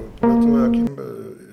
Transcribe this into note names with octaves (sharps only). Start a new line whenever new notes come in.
A#3